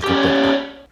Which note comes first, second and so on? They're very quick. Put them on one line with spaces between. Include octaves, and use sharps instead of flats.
G4 C#4 D5 C#5